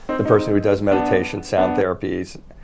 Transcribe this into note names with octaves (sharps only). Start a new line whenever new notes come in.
C4 D#4
C4 D#4
B3 D4
B3 D4